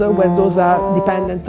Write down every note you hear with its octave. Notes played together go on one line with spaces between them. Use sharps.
F3
F#3
G3